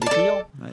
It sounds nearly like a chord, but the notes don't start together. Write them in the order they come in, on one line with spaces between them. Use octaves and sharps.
A5 D5 A4